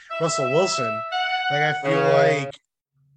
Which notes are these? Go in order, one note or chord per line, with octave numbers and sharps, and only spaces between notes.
E5
F#5
C#3